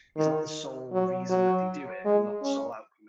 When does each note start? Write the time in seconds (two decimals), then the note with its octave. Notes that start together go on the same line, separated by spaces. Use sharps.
0.17 D#3
0.93 F#3
1.30 F#3
2.06 G#3
2.42 C#4